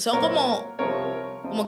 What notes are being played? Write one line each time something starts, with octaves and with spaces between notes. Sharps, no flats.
A#2 F#3 C4 A#4 C#5
C2 C3 F3 A#4 C#5
C3 F3